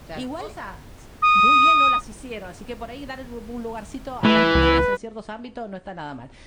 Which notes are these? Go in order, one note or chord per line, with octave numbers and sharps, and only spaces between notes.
D#6
E3 A3 B4
C#2